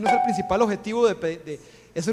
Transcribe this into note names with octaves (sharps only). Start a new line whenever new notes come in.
F#5 G5